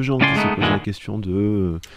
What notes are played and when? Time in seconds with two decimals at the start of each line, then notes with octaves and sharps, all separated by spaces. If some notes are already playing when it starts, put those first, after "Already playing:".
0.21 C#2 A2 C#3 D5 G#5 C6
0.36 G#3 A3 B3 D#4
0.61 D#2 A#2 D3 E3 G#3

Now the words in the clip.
gens qui se posent la question de euh,